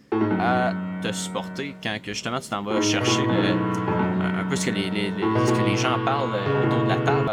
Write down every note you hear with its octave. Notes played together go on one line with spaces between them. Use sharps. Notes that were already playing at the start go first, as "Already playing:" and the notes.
A2
G#2
F#2
A2
G#2
B2
A2
F#2
G#2
F2
F#2
A2
B2
A2
C#3
B2
A2
B2
C#3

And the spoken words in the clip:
à te supporter quand que justement tu t'en vas chercher le, un, peu ce que les, que les gens parlent euh, autour de la table à